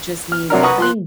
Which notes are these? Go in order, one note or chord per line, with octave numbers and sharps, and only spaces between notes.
F6
C3 F#3 D4 A#4
B4 F#5 A#5 C#6 D#6
F3 C6 F#6